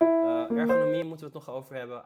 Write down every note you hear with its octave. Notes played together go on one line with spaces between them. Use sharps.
E4
A#3
C5